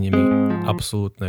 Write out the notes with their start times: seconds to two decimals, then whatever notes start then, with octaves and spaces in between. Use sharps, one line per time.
0.13 G#3 C4
0.31 G#2
0.50 F3